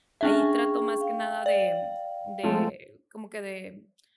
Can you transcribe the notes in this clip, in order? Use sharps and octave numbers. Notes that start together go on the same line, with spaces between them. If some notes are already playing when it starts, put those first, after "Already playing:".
C#4 D4 G#4 E5 G5 C#6
F5 G5
D5
F3 G#3 A3